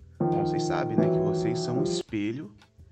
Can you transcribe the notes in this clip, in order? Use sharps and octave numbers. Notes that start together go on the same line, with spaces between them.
D#3 F3
E3 F#3
F3 G3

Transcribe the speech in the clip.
Bom, vocês sabem, né, que vocês são um espelho